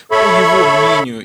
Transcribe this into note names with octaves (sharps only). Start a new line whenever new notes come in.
A4 C#5 E5 B5